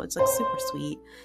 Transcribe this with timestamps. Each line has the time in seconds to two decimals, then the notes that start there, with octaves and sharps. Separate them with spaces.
0.19 C5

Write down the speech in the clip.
It's like super sweet